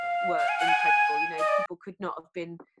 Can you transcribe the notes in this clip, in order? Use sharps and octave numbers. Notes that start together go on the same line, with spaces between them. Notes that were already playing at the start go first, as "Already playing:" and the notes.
Already playing: F5
F5
G#5
F#5
G#5
D#5
D5